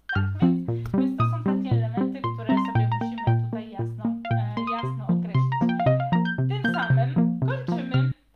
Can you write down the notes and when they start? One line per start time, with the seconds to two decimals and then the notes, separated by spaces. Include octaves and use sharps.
0.09 G6
0.15 G2 F6
0.42 F3 C4
0.68 A#2
0.94 G3 C4
1.20 A#2 D#6
1.46 G3 C4
1.71 A#2
1.97 G3 C4
2.24 A#2 C6
2.49 G3 C4 A#5
2.57 C6
2.65 A#5
2.75 A#2 G5
2.92 A#5
3.01 A#3 G5
3.18 A#5
3.27 A#2 G5
3.53 A#3
3.79 A#2
4.05 A#3
4.25 F5
4.31 A#2 G5
4.57 A#3 C6
4.67 D#6
4.79 C3 C6
5.09 F3 A#3
5.34 C3 C6
5.52 A#5
5.61 F3 A#3
5.69 G5
5.80 F5
5.86 C3 D#5
6.00 F5
6.12 F3 A#3 A#5
6.25 G6
6.38 C3
6.64 F3 A#3 G6
6.74 F6
6.83 G6
6.90 C3
7.16 F3 A#3
7.42 C3
7.68 F3 A#3
7.94 C3 F6